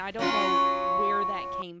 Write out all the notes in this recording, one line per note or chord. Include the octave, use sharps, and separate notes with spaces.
F#3 C#4 F4